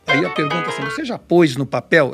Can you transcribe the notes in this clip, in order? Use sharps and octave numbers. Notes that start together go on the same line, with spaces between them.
B4 C5 F5 F#5
F#4 A4
D#5
B3 G#4 D#5
E4 G#4 A#4 C5
A3 F6